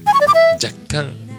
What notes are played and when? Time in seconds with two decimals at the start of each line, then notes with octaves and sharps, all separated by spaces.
0.07 G#5
0.14 C#6
0.21 D5
0.28 D6
0.35 E5